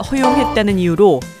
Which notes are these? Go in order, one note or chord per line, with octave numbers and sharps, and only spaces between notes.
D4